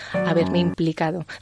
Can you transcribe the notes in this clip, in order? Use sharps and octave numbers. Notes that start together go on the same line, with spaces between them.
F#3 D5
F#2